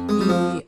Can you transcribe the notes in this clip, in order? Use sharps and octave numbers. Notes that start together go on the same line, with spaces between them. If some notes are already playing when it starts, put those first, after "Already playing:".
Already playing: F2
G#3
G3
F3